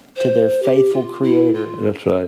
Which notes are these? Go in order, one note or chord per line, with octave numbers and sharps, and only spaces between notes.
C5
G4
F4
E4
F4